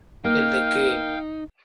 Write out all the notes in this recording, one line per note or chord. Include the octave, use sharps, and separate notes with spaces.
A#3 D#4 F5 G5 F6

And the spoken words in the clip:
el de que